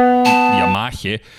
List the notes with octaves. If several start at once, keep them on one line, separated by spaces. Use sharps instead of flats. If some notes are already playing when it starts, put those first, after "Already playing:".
Already playing: B3
A5